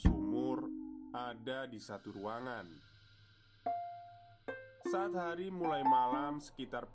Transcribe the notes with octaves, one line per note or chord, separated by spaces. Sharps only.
C4 D#4
F5
C5
F4
G5
A5
D4